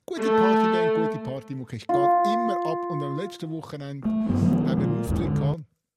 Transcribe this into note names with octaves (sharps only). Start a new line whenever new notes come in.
A3
F4
A3
G2 F#3 B3
D#3 F3 G#3 B3
A#2
D#1 D#2 G#2
D3